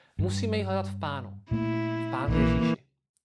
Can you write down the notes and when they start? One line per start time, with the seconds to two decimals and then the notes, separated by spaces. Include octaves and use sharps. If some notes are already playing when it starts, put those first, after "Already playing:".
0.19 G2
1.51 A#2 A3 A#3 E4
2.28 A#1 A#2 E3 A#3